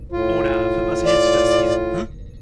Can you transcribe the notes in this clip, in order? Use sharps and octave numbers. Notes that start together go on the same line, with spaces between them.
A2 F4
D5